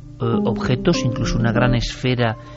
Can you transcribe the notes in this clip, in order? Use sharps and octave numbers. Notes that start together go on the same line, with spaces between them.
G4
C3 G#3 G#4
C3
G3
C3
D3 C4 C5
D3
F3
G#3
G#3 D4 D5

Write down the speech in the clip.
eh, objetos, incluso una gran esfera